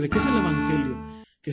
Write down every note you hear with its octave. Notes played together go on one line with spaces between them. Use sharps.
D#2 A3 D4 C#6 F6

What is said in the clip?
de qué es el Evangelio, que